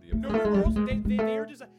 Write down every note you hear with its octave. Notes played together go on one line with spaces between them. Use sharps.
A3
G#3
A3
G#3
G3
A3
G#3
G#3
G#3
A3